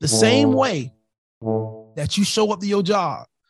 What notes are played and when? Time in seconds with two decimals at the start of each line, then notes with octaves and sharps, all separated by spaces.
0.10 A2
1.44 A2